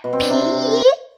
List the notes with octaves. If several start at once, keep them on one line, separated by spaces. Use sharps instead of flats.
B2
C4
D4
C3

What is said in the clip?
皮衣。”